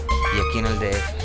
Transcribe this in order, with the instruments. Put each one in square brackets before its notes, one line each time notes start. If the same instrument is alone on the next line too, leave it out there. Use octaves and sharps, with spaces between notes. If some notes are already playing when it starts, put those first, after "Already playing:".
Already playing: [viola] A#4
[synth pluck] C6
C#6
D#6